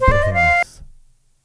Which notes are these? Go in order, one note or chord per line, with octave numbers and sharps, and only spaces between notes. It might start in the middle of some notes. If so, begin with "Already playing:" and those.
C5
D5
D#5
F5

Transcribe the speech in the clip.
personas?